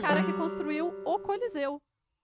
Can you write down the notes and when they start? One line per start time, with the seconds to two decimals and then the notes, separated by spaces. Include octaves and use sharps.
0.09 F#3 G3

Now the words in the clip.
cara que construiu o Coliseu.